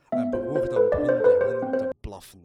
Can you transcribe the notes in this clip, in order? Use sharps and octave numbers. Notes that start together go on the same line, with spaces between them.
B3 E5
F4 C5
F4 C5
A4 B4
D5
D4
C5
A4 B4
G4 C5
C4
C5